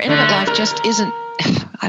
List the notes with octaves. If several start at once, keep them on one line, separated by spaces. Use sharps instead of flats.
D3 A3
A#4